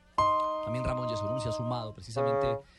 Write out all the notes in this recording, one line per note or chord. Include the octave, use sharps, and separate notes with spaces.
D#4 C6
C#3